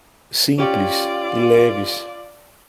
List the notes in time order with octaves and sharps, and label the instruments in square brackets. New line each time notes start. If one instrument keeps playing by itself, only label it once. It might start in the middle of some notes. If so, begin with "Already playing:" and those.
[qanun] C#4 G4 C#5 [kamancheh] F4 D5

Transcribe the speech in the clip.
simples e leves.